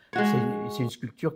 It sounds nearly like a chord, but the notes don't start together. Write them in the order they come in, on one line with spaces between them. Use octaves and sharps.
C#5 F#4 G#3